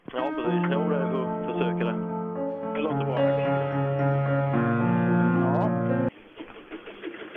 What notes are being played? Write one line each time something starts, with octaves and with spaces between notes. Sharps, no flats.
D#4
F3
A3
A3
A3
F3
A3
A3
C#4
A3
C#3
C#4
C#3
C#3
C#3
C#4
A#2
F3
F3
A#2
A#2
C4